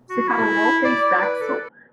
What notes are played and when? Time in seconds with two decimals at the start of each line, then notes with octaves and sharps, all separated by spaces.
0.09 F#4
0.28 E4
0.84 D5
1.22 B4
1.41 A4